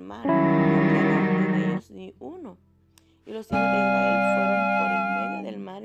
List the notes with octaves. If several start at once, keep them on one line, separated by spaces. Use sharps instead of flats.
D#3 F#3 G3 C#4 E4
G3 C4 D5 F5 G#5